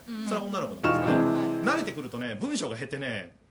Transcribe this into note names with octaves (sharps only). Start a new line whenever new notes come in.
E1 D#4 F4 C#6 F6 E7
C3 E3 G#3 C4 D4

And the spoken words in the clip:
うん。それは女の子なんですけど、はいはい慣れてくるとね、文章が減ってね、